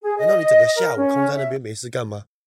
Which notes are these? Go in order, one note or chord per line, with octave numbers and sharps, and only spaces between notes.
G#4
D#5
A#4
C#4
E5